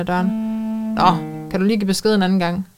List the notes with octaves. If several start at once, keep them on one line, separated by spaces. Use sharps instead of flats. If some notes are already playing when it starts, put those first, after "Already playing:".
A3
D#3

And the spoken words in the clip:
ad døren, Nå, kan du lige give besked en anden gang?